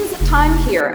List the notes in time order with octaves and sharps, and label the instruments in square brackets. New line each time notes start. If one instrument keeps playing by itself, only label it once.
[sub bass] F1